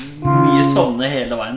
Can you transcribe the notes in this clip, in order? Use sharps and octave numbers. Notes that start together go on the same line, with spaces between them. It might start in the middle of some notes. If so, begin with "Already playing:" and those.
C#3 F4